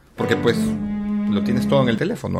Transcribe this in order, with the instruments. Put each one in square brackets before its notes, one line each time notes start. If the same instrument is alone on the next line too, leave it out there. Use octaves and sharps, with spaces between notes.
[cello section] G2 D3 F3 B3
A3
G#3
E2 C#3 F3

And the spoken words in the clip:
Porque pues lo tienes todo en el teléfono,